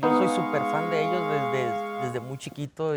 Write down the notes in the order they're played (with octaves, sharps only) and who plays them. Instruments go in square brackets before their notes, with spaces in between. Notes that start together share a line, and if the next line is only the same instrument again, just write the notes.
[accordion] G#3 F5 C#6 [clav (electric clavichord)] B3 D#4